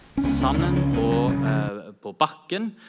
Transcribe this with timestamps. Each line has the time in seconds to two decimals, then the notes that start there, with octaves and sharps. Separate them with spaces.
0.17 C#4
0.24 C#2 B3
0.41 C#4
0.54 C#4
0.58 C#3 D4
0.76 C#4
0.93 C#3 B3
1.10 F#3
1.28 C#3 F#3
1.45 F3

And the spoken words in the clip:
sanden på, eh, på bakken.